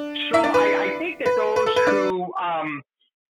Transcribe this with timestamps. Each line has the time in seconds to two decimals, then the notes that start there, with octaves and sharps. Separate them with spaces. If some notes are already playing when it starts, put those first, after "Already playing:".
Already playing: D4
0.33 E4 E5
0.44 D4 D5
0.54 B4
1.26 B4
1.56 B4
1.66 A4
1.76 B4
1.87 D4 D5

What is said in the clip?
So I, I think that those who um,